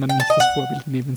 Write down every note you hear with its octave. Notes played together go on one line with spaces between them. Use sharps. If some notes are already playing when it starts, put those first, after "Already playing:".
G5
A5
D#5
F#5